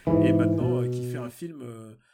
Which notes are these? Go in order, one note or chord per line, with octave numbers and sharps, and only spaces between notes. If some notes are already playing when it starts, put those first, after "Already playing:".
G#2 E3
B2